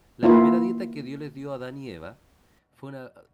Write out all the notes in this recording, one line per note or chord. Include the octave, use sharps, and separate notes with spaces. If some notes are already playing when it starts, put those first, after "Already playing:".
A#3 E4 F4